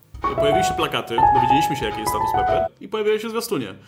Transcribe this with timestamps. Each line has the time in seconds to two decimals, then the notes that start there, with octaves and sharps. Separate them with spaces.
0.24 C#6
0.38 E5
0.52 F#5
1.18 A5
1.23 G#5
1.37 A5
1.50 G#5
2.07 B5
2.20 A5
2.34 F#5
2.49 E5